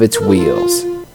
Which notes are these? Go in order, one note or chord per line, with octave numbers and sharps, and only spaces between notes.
A#4
A4
E4
F4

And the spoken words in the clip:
its wheels,